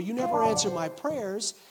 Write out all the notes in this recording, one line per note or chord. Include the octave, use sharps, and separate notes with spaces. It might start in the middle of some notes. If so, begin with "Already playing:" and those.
F4
D4
D5
F#5
C5